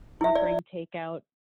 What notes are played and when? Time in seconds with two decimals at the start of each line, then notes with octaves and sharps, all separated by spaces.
0.21 E4 E5
0.35 D5